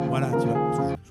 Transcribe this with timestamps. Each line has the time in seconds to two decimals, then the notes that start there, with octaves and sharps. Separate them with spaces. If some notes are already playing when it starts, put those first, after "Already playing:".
Already playing: D#2 C#3 F3
0.33 D#2 C#3 F3 A#4
0.55 G#4
0.78 C#3 F3